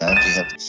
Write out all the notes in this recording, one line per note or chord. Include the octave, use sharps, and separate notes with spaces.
A6 D#7 E7